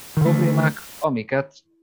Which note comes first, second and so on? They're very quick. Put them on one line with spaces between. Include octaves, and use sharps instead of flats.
D#3 D3 A3